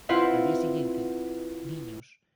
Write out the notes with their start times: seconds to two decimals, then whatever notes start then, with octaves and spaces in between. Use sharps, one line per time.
0.09 C4 E4 F4 B4 E5 F#5